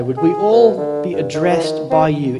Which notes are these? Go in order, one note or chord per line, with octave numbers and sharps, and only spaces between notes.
G#4
B2
D3
G2
D#3
E3
D#3
C4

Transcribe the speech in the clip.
Would we all be addressed by you?